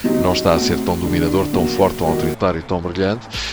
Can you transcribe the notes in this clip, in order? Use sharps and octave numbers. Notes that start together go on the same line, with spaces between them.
C3 F#3 C4 D#4 G4
A3 C4 F#4
D3 G3 D4
F#3 A#3 F#4
D#3 G3 A#3 F#4